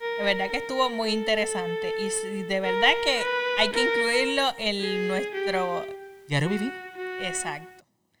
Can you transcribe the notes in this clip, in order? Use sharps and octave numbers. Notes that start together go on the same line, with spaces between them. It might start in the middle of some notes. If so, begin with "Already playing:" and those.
Already playing: A#4
A#4
A4
A#4
B4
A#4
G#4
G4
F#4
F#4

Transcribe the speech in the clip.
De verdad que estuvo muy interesante. Y de verdad que hay que incluirlo en nuestro Diario vivir. exacto.